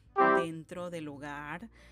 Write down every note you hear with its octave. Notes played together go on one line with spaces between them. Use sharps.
G3 C4 E4 G4